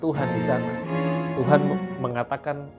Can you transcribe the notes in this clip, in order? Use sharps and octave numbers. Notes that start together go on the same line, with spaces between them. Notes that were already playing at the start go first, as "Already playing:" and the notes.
B2 F3 A#3 D#4 A4 C5
E3 C#4 D4 F4 G#4 C#5
C3 F#3 G3 F#4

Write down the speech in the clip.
Tuhan di sana. Tuhan mengatakan